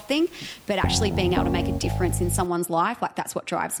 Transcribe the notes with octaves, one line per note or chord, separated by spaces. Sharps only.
F#1 F2
F#1 E2
F#1 C#2 A#3 C#4
G#1